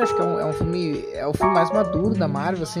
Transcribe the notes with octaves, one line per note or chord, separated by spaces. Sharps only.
G#4 A#4 E6
F#4 E5 G#5 A#5 C#6 D6
C#5 D5
A2 F#3 G3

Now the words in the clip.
Acho que é um, é um filme é o filme mais maduro da Marvel, assim,